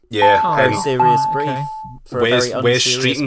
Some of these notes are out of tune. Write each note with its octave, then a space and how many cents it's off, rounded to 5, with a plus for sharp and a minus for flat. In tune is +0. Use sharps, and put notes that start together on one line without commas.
A5 -5
A5 -15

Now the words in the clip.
yeah, Oh, and Very serious okay. brief for Where's- a very where's unserious Streeting?